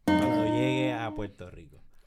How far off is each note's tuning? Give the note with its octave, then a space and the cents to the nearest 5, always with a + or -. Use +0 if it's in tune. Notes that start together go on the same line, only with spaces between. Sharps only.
D#4 -25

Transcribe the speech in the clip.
cuando llegue a Puerto Rico?